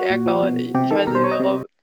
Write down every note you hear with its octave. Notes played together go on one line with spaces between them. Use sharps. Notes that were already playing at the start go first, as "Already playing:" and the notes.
Already playing: F#4
A#2
F3
B2
C3 G4
D#3 A4
B2 A#4
C5
C#5
D#5
C3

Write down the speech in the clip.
er kaut. Ich, ich weiß nicht warum.